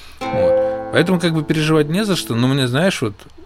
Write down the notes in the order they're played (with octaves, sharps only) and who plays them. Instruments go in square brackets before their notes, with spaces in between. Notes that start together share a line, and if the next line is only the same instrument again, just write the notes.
[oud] A2 C4